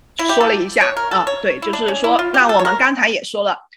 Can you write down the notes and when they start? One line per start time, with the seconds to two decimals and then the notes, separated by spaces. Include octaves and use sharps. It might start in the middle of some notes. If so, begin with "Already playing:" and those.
0.19 E4
0.29 G4
0.41 A4
0.81 C#5
0.97 A#4
1.11 A4
1.27 C#5
1.62 E4
1.73 D4
1.88 C#4
2.04 E4
2.19 F4
2.34 G4
2.49 A4
2.59 C#5
2.65 A#4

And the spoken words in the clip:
说了一下啊，对，就是说那我们刚才也说了。